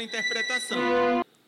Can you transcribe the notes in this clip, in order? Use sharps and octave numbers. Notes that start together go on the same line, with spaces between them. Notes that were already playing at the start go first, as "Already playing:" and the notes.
B6
B3 F4